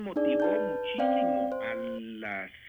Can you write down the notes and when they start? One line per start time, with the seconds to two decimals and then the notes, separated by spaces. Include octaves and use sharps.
0.16 D4 D#4 G#4 D5
0.40 B4 A5 G6
0.98 C4 C#4 C5 D5 F5 G5
1.52 C5